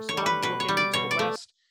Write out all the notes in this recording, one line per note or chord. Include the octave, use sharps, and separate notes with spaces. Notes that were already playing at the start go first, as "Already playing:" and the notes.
Already playing: A3
C#5
G3
B4
B2 B4
C#5
G3
D5
B2 C#5
D5
A3